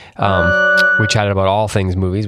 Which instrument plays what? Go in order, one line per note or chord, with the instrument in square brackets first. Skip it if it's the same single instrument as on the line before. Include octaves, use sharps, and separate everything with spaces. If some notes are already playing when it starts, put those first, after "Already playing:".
[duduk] F#3 [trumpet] D5 [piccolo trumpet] F#6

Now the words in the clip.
Um, we chatted about all things movies.